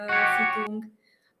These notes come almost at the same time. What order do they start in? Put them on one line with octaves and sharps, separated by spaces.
F#4 C#5 G4